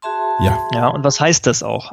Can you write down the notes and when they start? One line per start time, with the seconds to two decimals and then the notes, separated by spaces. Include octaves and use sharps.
0.02 F#4 G#4 E5 A5 C6